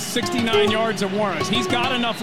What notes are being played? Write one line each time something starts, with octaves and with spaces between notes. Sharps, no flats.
F4
F#4
G#4
F#4
F#4
F#4
F4
F#4